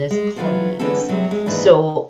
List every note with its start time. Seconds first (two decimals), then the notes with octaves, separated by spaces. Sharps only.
0.11 G#3
0.36 E3 F#3 G3 F4 A4 C5
0.79 D3 E3 G#3 C4 C#4 A4
1.09 C3 F#3 G#3
1.31 G#3
1.46 D#2 G#2 E3 D4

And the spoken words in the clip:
as colleagues. So,